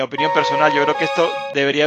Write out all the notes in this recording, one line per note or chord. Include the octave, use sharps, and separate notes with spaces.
B4 C#5 A#5
C#5 G#5 D#6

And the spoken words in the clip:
opinión personal, yo creo que esto debería